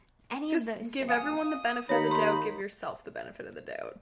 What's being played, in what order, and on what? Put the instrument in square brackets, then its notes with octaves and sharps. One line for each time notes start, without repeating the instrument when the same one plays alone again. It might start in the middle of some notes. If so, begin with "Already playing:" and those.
[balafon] F5 G#5 [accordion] D#6
[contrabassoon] D#2 [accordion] D#4 B5 [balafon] C#5 F5
[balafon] C6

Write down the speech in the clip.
any Just of those. give things. everyone the benefit of the doubt. Give yourself the benefit of the doubt.